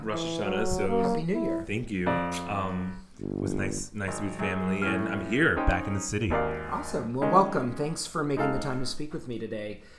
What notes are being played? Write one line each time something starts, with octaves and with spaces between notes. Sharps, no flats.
E3
F#3
A#3
E4
F2 D5
G1
G#1
F#2 G#4
A2 E3 C#4 F6
C#4 D#4 C5 G5
G#1 D#2 A#4 D5 F5
D#3 G#3 C#4
G#3 D#4 A4 F5